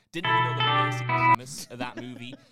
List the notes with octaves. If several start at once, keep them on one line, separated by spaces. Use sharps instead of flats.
B2 E4 A4
A4
D4 G4
B3 E4